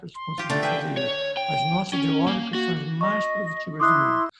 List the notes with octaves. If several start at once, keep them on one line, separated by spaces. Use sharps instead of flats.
C6
F4 G4
D3 A3 A6
G#4 B4 E5 G5
C#5
G5
C#4
A#3
F#4
D#5 C#6
E4 C6 D6 D#6 F#6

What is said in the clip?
para conseguir fazer isso. As nossas eólicas são as mais produtivas do mundo.